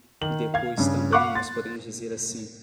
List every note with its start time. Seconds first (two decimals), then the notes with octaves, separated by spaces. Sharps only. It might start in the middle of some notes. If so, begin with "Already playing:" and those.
0.21 D#3 F#7
0.54 F5 G#6
0.78 G2 C#3
1.13 F5 F#5 B5 C#6 D6 F#6
1.35 C6 A6